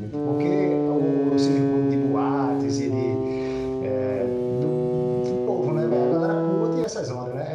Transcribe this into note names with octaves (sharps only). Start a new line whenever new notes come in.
D3
C#3
C#3
C3
B2
B2
A#2
B2
E3